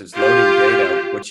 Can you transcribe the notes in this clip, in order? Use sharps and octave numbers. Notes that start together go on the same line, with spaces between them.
F4 G4